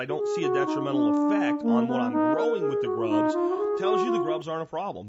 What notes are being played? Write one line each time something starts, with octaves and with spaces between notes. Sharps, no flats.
F#4
G#4
F#4
D#4
D4
A#3
B3
D#4
A#4
G#4
F#4
F4
D#4
F4
F#4
G#4
F#4
F4
F4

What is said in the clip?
I don't see a detrimental effect on what I'm growing with the grubs, tells you the grubs aren't a problem.